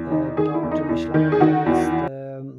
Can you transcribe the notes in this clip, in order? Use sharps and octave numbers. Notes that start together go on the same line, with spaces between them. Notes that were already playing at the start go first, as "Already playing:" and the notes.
Already playing: E2
D#3 D#4
D#3 G#4
E4
E2
D#4
E2
D#3
G#4
D#3 F#4
E2
E3